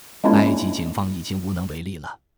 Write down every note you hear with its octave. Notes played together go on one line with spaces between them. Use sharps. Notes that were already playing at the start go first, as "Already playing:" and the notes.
G#3 A#3 C#4 D4 E4 F4